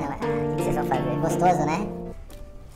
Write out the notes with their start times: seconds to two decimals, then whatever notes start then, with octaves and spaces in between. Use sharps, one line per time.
0.22 D3 A#3 A#4
0.58 F3 A#3
0.94 D3 A3 A4
1.30 F3 A#3